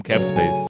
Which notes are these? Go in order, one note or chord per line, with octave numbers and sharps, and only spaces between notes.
D2 C#3 F#3 C#5
G#5